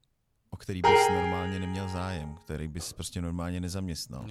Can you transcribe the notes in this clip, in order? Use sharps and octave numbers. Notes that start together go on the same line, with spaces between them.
G#4 A#4 G5 G#5 C7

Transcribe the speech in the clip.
o který bys normálně neměl zájem, který bys prostě normálně nezaměstnal.